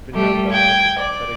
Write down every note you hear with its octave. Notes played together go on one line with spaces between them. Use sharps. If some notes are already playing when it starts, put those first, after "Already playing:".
G3 A3 G4
G5 G#6
D5